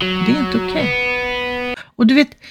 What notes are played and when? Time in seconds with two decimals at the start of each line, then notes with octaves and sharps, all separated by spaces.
0.02 F#3
0.79 B3